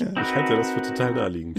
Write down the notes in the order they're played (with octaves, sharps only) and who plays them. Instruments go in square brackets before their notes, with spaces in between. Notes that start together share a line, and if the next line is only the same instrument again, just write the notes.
[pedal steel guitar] C4 D#4 F#4 A#4 B4